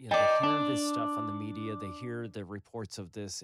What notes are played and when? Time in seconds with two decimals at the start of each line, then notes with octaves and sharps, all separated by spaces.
0.11 D5 D#5 G5 A5
0.43 D4